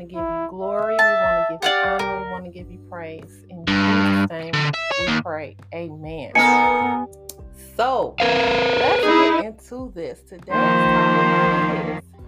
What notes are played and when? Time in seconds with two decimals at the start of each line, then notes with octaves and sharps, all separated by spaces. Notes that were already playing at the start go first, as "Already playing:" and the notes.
0.15 E4
0.63 E5
0.99 A5
1.62 G4 D5 F5 F#5
1.99 A#4
3.68 G2
4.54 D3
4.74 E5
4.91 C#5
5.07 D#2
6.35 B3 D#4 A4 A#4 G#5 C#7
8.20 A#4 B4 F5
9.03 D#4 E4 G#4
10.52 D#3 F3 A#3 C5